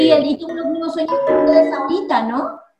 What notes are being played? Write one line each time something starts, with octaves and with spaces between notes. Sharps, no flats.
E5
C#5 B5
D4 D#4 F4 F#4 A#4 D#5
F5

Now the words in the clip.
Y él y tuvo los mismos sueños que ustedes ahorita, ¿no?